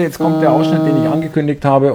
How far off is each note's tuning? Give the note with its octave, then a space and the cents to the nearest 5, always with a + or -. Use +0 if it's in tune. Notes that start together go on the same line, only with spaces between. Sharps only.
D#3 +25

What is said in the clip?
Jetzt kommt der Ausschnitt, den ich angekündigt habe.